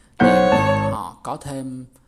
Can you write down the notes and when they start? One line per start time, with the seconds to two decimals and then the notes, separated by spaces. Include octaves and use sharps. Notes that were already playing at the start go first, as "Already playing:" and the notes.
0.20 B1 C5 C#5 F#5 G6
0.52 G#1 A5